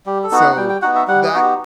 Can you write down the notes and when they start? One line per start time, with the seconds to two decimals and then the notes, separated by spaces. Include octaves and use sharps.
0.06 G3 G4
0.24 A4
0.31 B3 D#4 F#4
0.40 F#5
0.52 F#5
0.57 G3 G5
0.69 G5
0.82 B3 D#4 F#4 F#5
0.95 E5
1.08 G3 F#5
1.25 D#5
1.34 B3 D#4 F#4
1.42 G4